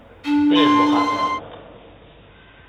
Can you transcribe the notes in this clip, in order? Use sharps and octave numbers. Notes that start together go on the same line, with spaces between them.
D4
C6
C6